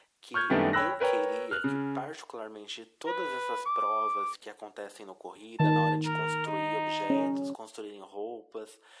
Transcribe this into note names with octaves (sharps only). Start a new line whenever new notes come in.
C#6 F6 G6 G#6
F#2 D#3 G3 A3 B3 D4
C#5 G5 B5 E6 F#6 A#6
A#4 B4 C#5 G5
F6 F#6
C#3
B4
D6
D#3 A5
A#4
D#4
C#4